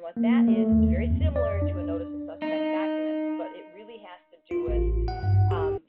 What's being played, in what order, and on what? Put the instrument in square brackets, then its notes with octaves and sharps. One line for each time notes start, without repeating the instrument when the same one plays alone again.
[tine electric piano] A#3
A3
D#2
F2
D5
D4
[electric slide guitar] D#4
[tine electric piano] F4
A1
F#5
G2
G4